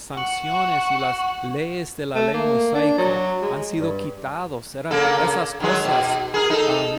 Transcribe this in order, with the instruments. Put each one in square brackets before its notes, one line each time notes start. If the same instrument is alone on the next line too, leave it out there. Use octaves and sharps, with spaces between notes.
[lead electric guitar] F#4 [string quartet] F#5
[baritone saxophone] A3
A#3
D4
F#3
G#3
G2
[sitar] C#3 A#3 A4
D#3 F#3 G#3
B2
G#4 A#4
D#4 A4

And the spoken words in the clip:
sanciones y las leyes de la ley mosaico han sido quitados. Eran esas cosas um,